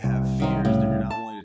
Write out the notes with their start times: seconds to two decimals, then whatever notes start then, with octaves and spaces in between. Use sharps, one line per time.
0.04 C2
0.40 F#2 D#3 C5
0.65 A2 C#3
1.10 A5